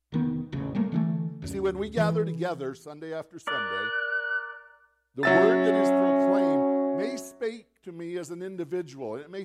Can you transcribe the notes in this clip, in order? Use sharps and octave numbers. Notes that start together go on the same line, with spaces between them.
F1 D#3 B3
E1 A1 C#3
G3 A3 A#3
D3 E3 A3
D1 F#2
E3
A#4 D5 F#6
F#3 C#4 E5 A6